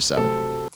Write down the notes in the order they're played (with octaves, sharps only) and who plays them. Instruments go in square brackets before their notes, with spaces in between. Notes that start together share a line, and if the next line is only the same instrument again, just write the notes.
[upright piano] C3 F#3 A3 C4 [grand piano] A4